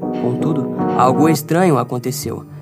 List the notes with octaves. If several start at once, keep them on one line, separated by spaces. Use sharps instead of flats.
F#3 B3 D#4 G#4 B4
F#3 B3 D#4 G#4 B4
G#2 D#3 F#3 A#3
D#3 F#3 A#3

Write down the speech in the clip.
Contudo, algo estranho aconteceu.